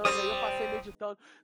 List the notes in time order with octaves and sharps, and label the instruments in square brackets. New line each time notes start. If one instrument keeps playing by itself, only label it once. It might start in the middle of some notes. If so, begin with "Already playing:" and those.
[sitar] G3 C4 [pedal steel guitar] D#6